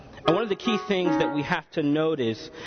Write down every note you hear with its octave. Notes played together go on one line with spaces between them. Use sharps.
F#4 G#4
F#4 G#4
C#4 D#4